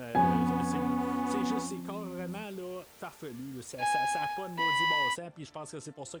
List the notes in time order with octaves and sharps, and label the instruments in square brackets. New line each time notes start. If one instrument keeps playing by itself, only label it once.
[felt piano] F2 [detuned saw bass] B3 [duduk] C#4 [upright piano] G#5
[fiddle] G#5
B5